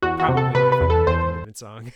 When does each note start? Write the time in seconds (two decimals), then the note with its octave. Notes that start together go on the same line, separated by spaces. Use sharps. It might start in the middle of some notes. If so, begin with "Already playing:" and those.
0.02 E2 F#4
0.20 F#4
0.28 C3
0.37 A4
0.55 C3 B4
0.72 B4
0.81 E2
0.90 A4
1.07 E2 C5